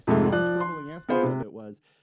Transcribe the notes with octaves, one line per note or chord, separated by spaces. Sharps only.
F2 G#2 C3 G#3 A3
F3 D5 F#6
C6
B3 F4 G#4 C5
C3